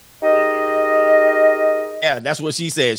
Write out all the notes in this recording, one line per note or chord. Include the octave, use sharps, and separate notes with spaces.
D#4 G4 G#4 A#4 D#5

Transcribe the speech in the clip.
he didn't make. Yeah, that's what she said.